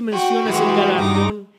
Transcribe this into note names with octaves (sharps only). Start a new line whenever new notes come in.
F#4 G5
E3 G#3 F#4 G4
G2 D#4 D6 A#6